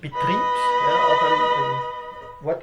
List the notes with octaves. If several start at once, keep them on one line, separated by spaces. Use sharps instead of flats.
B4 D#5